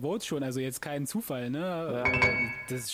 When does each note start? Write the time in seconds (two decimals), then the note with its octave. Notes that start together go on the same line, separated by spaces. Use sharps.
2.05 C#7
2.14 E7
2.22 C#7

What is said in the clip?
Votes schon, also jetzt kein Zufall, ne? Äh, das ist